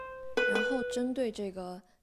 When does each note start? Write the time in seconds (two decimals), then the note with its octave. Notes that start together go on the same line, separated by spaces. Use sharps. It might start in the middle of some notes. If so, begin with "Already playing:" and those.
Already playing: C5
0.37 B4
0.55 B4